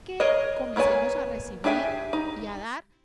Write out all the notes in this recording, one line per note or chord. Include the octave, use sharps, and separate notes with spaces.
G#4 A#4 C#5 D#5
G#3 A#3 B3 C#5 G#5
D4 G4 G#4 E5 G#5
D#4